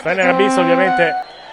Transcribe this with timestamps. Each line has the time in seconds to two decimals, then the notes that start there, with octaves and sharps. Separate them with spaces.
0.24 C4
0.86 F#5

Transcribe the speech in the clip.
Steiner e Abyss ovviamente